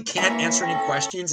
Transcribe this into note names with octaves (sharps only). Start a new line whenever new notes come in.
E3 A#3 E4 C#5 E5 A#5
C#4 A4 G5 A#6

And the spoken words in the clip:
can't answer any questions,